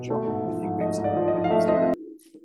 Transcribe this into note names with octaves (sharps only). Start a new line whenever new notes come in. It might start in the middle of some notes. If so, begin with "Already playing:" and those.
Already playing: B2
A3
G#2
F3
G#2
A3 D#5
G#2
D5
F3
D#5
G#2
F5
A3 E5
C4 D#5